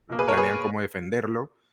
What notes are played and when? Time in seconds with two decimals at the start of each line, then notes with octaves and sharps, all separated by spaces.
0.09 B2 A#3
0.19 G#4 B4
0.28 A#4 C#5
0.37 G#4 B4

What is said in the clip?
planean cómo defenderlo,